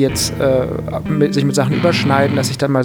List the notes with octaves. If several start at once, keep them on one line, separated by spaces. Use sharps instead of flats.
D#2 A2 D#3
G3
G#2 B2